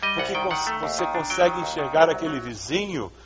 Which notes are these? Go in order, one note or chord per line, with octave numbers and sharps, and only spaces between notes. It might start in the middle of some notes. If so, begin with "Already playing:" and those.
G3 D#5
C2 F#5
D#3 G5
D#3 F#5
A3
D#2
D#3
D4
F#3 G5
D#3
D#2
D#3
C2
F#3
F#3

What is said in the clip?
Porque você consegue enxergar aquele vizinho